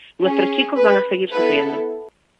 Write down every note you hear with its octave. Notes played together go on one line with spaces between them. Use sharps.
C#4 G#4
B4
B3 E4 A4 B4